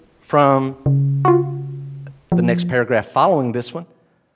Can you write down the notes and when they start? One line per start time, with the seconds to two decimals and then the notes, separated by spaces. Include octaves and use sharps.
0.86 C#3
1.25 F4 F#4
2.32 F3